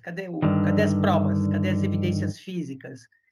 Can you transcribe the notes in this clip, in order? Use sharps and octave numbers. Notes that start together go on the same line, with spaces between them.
G2 D3 D#3